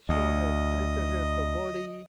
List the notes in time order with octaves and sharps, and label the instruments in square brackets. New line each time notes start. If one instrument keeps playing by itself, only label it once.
[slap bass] D2 [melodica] D#5